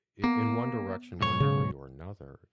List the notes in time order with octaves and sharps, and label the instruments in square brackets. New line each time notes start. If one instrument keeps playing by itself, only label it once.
[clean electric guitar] A#3 [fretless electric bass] B3
[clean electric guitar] B1 G#2 C#5
[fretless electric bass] C#3